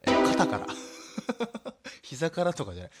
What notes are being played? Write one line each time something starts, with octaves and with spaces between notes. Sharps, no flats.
C4 D#4 E4 G4 B4